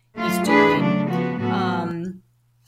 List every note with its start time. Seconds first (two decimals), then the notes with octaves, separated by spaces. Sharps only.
0.17 F#3 A3 F4
0.47 A3 D4 G#4 B4
0.78 C#3 F#3 A3 D4
1.08 F3 B3 F#4
1.39 A2 F#3 B3 F#4 A4